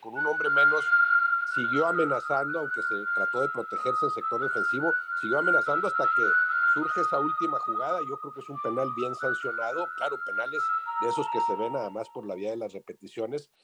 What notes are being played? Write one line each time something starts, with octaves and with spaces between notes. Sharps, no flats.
F#6
F6
F#6
F6
E6
F6
D#6
E6
F6
F#6
F#6
F6
F6
E6
E6
D#6
E6
F#6
F6
F#6
F6
F#6
F6
E6
F6
E6
F6
F#6
E6
F6
D#6
D6
D#6
E6
F#6
F6
F#6
F6
E6
F6
F6
E6
A#5
A5
A#5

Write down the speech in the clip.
con un hombre menos siguió amenazando, aunque se trató de protegerse en sector defensivo, siguió amenazando hasta que surge esa última jugada. Yo creo que es un penal bien sancionado, claro, penales de esos que se ven nada más por la vía de las repeticiones,